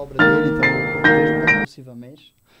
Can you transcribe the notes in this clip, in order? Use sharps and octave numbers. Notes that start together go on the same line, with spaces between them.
D#3 A#3 F6 A6
A6 C7
D#3 A#3 G6 A#6
A#6 D7